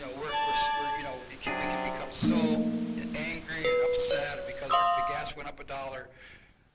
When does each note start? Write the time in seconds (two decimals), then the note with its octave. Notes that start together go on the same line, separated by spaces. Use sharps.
0.28 D5 A5 G#6
1.47 C3 F#3 D4 G#4
2.22 F3 A3 A#3 D#4
3.65 B4
4.11 C#5
4.70 F5 C6 D#6 E6